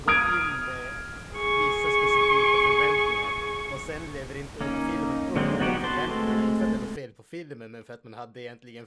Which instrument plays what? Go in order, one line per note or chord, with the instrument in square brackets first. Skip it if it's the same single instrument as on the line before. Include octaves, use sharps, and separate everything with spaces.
[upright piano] D#6 F6 G#6 D7
[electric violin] G#4 C#6
[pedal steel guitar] A#3 C#4 D#4
D3 F#3 G#3 A#3 C4
F#3 B3 D#4 F#4 G4
F#4 B4 A5 C6
G#3 A3 C4 A4